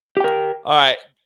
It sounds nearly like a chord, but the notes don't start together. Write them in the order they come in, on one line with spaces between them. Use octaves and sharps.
G4 G5 A#4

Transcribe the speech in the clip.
All right.